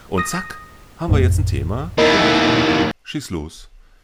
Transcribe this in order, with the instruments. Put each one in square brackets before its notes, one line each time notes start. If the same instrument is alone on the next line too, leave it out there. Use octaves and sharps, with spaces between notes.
[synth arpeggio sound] D#6 A#6
G#1 F2 A2
[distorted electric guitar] D#2 E3 [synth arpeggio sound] A#4 D#5 B5